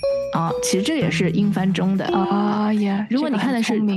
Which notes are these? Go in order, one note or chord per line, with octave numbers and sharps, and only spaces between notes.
C#5
B4
E3
F4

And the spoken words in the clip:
啊、其实这也是英翻中的啊呀，如果你看的是